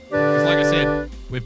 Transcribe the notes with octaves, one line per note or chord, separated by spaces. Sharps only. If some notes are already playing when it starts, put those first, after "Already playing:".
D3 D4 G4 B4 D5